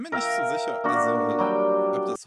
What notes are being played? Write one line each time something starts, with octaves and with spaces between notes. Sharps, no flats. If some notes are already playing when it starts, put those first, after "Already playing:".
A#4 E5 F5 G5
A#3 D4 F#4
F#3 G3 G5